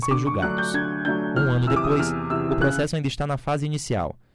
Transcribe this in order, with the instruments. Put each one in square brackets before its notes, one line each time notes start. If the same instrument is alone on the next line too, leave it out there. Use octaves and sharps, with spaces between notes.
[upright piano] C#6
D3 D6
C#6
F#3 A3 D4 F#6
G6
D3 G#6
F#3 A3 D4 G6
E2 F6
C3 E3 E6
D6
D#6
E6
E2 F6
C3 E3 E6
C#3 F#6